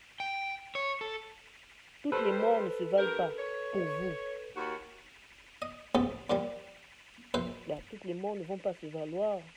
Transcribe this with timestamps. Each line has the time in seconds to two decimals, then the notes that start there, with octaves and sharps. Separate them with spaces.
0.20 G5
0.75 C#5
1.01 A4
2.12 G3 A4 B4 C5
2.97 G2 G4 A#4
3.38 C#5
4.55 D#2 F#4
5.62 D#5
5.95 A1 G#2 C3 B3 A4
6.30 D#2 A#2 F3 G3
7.34 A#1 B4 C5 E5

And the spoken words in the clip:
Toutes les morts ne se valent pas pour vous. bah, toutes les morts ne vont pas se valoir